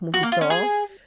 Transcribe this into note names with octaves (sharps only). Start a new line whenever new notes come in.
F#4
A#3
F4
C#4
G#4